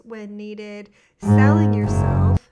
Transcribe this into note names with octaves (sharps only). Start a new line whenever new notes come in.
G#2
F#1 F#2